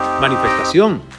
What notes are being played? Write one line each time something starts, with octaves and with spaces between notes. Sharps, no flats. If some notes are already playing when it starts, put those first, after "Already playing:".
Already playing: C4 D#4 G4
D#5 G5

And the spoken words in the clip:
manifestación,